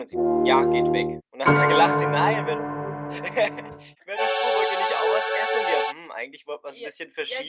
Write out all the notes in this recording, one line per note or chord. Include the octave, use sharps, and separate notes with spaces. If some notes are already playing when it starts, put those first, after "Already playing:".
D#2 F4
G#1 D3 C6 F6 C#7
A4 C#5 F#5 G5 A5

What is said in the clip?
Und sie, ja, geht weg. Und dann hat sie gelacht, sie, nein, wäre doch cool. wäre doch cool, wollt ihr nicht auch was essen? Und wir, hm, eigentlich wollten wir es ein Ja, bisschen Ja, verschieben.